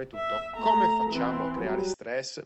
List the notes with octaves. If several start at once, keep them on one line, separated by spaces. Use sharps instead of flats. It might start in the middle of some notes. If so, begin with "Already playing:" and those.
E5
A3 A#5
E3 C4
F#3 G3